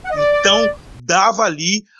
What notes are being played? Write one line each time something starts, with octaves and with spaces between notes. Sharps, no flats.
F#5
D#5
D5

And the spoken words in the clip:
Então, dava ali